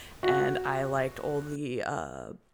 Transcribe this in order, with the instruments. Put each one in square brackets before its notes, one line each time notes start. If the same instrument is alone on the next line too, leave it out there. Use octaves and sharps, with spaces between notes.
[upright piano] F#4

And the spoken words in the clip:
And I liked all the uh,